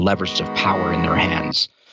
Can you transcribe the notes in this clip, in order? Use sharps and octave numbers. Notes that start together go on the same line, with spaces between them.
D#3 G#3 B3 D#4 F#4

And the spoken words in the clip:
leverage of power in their hands.